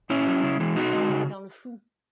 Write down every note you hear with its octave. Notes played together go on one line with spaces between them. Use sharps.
A#2 C#4 E4
F#3
C#3
E3 G#3
B2 D#4 F#4
G#3
C#3